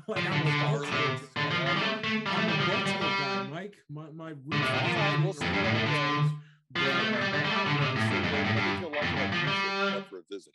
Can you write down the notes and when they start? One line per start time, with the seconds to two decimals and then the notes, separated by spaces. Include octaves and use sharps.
0.17 F3
0.32 D3
0.47 D3
0.92 C3
1.37 D3
1.51 F3
1.67 F3
1.76 G3
1.81 A3
2.04 A3
2.26 G3
2.38 A3
2.49 G3
2.60 F3
2.72 G3
2.86 G3
3.02 G3
4.52 D3
4.63 C3
4.74 C3
4.85 F3
4.97 D3
5.41 F2
5.54 G2
5.64 A2
5.76 A2
5.86 D3
6.76 F3
6.84 G3
6.91 F3
7.00 A3
7.22 G3
7.34 D3
7.45 G3
7.50 A3
7.56 G3
7.67 D3
7.82 C3
7.96 A2
8.11 G2
8.24 F2
8.34 G2
8.45 A2
8.57 G2
9.02 F2
9.17 G2
9.32 F3
9.47 G3